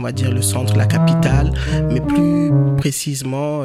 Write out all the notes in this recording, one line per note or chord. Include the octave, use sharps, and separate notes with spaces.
G2
G#2
E3
C2
D#3
D4
C#3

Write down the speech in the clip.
va dire le centre, la capitale, mais plus précisément